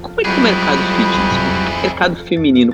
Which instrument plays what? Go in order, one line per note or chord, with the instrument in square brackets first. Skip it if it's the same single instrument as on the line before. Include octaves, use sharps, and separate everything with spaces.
[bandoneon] F2 [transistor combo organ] F#3 G3 [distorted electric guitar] E4 G#4 [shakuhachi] B5